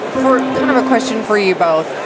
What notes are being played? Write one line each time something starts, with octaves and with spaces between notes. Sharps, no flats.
C4
C4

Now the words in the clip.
for kind of a question for you both.